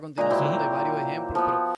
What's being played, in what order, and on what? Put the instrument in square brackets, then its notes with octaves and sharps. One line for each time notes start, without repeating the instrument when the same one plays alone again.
[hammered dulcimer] A#2 G#3 A#5
F#3 E4 G4 C5
F3 B3